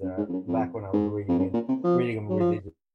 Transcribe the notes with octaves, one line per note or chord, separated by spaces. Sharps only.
F#2
G#2
F2
F#2
F2
G#2
F2
F#2
A#2
C3
F3
F#3
F3